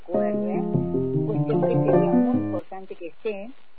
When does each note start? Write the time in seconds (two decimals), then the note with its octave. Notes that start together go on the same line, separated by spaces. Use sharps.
0.14 G#3 D#5
0.33 G#3
0.53 F3
0.74 F2
0.93 C3
1.14 D#3
1.34 D3
1.53 F3
1.63 C5
1.73 D3
1.88 C5
1.93 F3 D5
2.13 B3
2.33 G#2